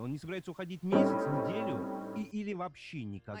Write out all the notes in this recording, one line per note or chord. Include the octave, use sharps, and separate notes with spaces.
A2 G3 C4 C#4 D#4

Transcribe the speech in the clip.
Он не собирается уходить месяц, неделю и, или вообще никогда?